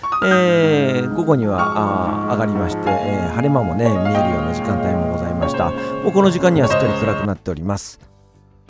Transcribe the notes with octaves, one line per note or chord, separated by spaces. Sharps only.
C#6
D#6
F6
G#2 D#6 G6
G#2
G#2
G#3
G#2
G#2
G#2
F3
G#3 C#6 F6
F3
G#2
G#2
G#3
G#3
G#2
F3
G#3 F5 G#5
A#2
G#3
A#2
G#3
A#2
A#2 C#5
G#3 D#5
F5
A#2 D#5 G5
G#3
G#3
A#2
G#3
A#2
G#3
A#2
C#3 C#5
G#3 C5
C#3 C5
C#3
C#3
C#2
C#3
C#2
C#5
C#2 C5 D#5
C#2